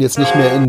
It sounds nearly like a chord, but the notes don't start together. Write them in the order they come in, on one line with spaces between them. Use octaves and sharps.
A#3 G#4 F3 F#4